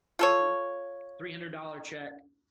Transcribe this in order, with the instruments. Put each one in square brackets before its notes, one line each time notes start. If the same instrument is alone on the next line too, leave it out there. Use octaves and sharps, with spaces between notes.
[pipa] F4 A4 C#5